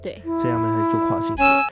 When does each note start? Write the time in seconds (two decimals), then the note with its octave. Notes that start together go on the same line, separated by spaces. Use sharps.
0.25 E4
1.38 C#4 G#5 E6